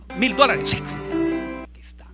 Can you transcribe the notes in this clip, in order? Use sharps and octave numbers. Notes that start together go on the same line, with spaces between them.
C4
G3
D3
D3
G3
E4
C4